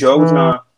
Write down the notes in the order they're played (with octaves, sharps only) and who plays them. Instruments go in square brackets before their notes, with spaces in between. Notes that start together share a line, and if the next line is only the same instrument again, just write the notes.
[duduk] E3